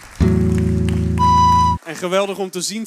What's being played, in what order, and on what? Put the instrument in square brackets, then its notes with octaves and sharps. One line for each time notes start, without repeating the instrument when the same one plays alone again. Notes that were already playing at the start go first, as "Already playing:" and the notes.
[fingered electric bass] E2 A2 F#3
[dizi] B5